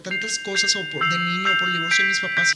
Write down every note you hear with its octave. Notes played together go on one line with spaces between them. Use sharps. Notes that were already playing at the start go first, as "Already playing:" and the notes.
G6 C7 F7
G6 C7 F7
E6 G6 C7 F7
E6 G6 C7 F7
G6 B6 D7
G6 B6